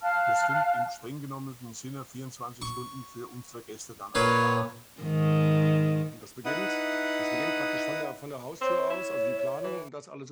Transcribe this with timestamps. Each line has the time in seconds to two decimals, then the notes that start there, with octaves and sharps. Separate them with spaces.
0.03 F5 A5 F6 F#6
2.62 C#6
4.15 A#2 B4 C#5 F5
5.01 G#2 D#3
6.45 D#4 E4 B4 F#5 D#6
8.61 C4 C#5
8.90 E4
9.64 E3